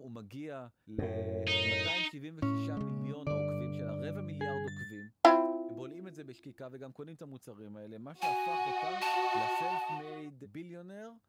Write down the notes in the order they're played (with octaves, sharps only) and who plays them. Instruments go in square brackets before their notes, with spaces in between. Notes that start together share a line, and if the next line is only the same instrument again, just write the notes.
[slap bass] F#2 A2
[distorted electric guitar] D#4
[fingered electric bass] A2 [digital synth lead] C#4
[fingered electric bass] C#3 G#3
[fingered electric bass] G2 D3 [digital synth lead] D5
[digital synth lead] G#4
A6
[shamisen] C4 E4 F4
[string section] F#4 D#5 [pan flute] G#5
[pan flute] A5